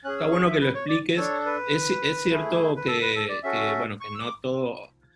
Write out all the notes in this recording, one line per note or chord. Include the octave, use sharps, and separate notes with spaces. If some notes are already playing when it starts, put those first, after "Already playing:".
C#4 G#4 F#6
E6
C#6
E5
B4
C#5
D5
D4 A4 C#5
B4
A3 E4 G#4
B4
A4
B4
A4
D5
C#4 F#4 A4 E5
C#6
E6
D6